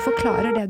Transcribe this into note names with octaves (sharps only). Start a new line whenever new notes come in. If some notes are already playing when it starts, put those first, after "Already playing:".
Already playing: A#4
A4